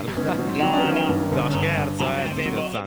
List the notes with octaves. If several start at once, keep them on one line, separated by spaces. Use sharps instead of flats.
G#2 B3 C#4
F#3
C4
F#3
D4
B3 C#4
D#3
G2
G1
G2
G2
F#3
D2
C4
F#3